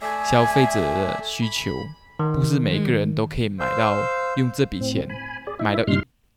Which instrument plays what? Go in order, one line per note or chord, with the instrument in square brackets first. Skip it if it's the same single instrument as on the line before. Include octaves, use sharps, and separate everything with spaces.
[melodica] A3 D5 E5 [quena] G#5
[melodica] B5
[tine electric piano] D#3
[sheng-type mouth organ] C5 F5 E6 G6
[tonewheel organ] A2 C4
G#5 B5
G#4 D5
D#4 E4 E5
G2 A#2 G3 D#4 C6 F6